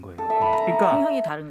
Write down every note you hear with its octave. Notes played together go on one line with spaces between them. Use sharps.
A4
E5
B5
A#5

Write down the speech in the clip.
거예요. 음. 그러니까 평형이 다른